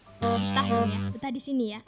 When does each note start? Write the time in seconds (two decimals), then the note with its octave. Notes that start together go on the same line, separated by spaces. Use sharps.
0.22 G2 A#3
0.69 A#3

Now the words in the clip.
betah dong ya? Betah di sini ya?